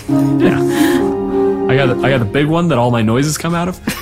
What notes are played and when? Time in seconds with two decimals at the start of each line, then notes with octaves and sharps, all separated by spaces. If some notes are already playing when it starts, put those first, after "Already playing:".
0.08 C#3 D#4
0.39 C#3 F4
0.69 C#4 F4
0.99 G3
1.30 C#4 G4
1.61 G3
1.82 F4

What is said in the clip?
yeah. I got I got the big one that all my noises come out of.